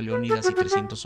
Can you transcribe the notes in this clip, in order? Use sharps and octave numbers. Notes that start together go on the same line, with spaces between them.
B4
A4
F#4
F#4
G4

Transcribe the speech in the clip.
Leónidas y 300